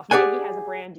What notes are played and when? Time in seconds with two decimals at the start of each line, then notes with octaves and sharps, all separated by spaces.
0.11 G4 G#4 D5 F#5 G#5